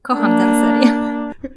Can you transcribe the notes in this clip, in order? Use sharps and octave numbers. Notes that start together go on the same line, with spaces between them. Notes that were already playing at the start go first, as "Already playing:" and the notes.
A#3 D4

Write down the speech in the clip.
Kocham ten serial.